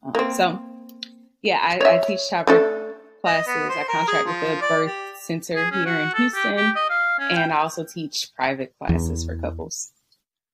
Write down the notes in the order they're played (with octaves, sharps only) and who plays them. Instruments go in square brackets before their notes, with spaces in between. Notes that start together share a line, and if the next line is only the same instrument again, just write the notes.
[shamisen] A#3 C4
C#5 E5
A3 D4 A4
[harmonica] D#5
B3
C5
A#4
G#4
F3
D5
G4
[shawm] G#4
C#4
F#4
A4
G4
G4
D#5
F5
C#4
G5
[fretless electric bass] E2